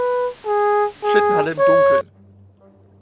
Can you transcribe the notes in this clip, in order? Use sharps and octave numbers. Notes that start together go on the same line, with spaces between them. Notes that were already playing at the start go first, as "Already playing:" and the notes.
Already playing: B4
G#4
G#4
C#5